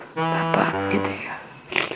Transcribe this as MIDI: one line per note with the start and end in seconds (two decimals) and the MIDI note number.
0.18 0.68 52
0.72 1.11 43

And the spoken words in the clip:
bapak gitu ya.